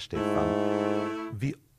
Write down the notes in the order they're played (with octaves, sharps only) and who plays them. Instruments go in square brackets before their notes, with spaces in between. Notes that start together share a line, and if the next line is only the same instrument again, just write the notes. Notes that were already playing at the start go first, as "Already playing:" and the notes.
[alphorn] G#2 [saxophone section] A3 E4